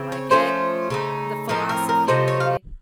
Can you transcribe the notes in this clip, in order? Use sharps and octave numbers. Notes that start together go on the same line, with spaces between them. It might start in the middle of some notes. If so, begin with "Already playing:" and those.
Already playing: C#3 C4
C#5
F3 A3 C#4 C5
C#3 A3 D#4
A2 F3 C4 D#4 A#4
A#4
A#4
C3 F3 A3 D#4 C5
C#5
F5